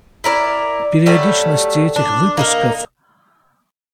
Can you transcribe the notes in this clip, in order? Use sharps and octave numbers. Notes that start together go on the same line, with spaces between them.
E4 A#4 C#5 D5
F#3 G3 A3
D4
A#3 D#4 A#4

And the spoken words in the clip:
периодичности этих выпусков,